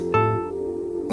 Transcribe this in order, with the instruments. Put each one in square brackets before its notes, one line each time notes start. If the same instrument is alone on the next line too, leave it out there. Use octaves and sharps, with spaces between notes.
[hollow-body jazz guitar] A2 A4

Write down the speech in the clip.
Und